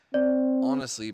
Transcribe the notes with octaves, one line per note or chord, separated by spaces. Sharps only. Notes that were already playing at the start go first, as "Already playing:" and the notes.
C4 D5